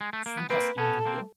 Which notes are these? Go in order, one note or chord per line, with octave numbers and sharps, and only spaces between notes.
G#3
A3
A#3
B3
A#3 C4 B4
B3 C#4 A4
A#3 C4